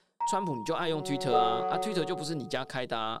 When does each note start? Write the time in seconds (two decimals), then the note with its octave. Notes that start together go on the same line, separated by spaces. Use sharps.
0.20 A#5
0.92 F#3
1.31 A4 F#5 D#6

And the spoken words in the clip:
川普你就爱用 Twitter 啊？啊，Twitter 就不是你家开的啊？